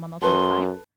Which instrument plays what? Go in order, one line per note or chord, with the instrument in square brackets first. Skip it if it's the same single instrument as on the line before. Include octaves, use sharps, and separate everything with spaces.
[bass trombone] F#2 [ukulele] A4 B4 [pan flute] C6